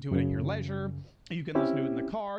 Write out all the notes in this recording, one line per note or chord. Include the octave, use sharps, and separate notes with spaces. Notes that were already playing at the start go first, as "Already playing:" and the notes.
F#2 C#3
C4 C#4 E4 G4